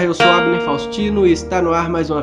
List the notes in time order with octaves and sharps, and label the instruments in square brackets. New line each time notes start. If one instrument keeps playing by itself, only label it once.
[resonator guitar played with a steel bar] A#3